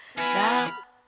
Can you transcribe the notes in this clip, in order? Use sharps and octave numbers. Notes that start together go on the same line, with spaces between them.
E3 B3 E5 G#5 B5 F6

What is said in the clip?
Vær,